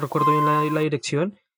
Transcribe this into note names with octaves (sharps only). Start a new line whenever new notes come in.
C6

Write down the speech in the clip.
recuerdo bien la, la dirección,